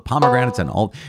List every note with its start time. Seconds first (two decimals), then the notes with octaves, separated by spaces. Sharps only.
0.22 B3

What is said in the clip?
pomegranates and all.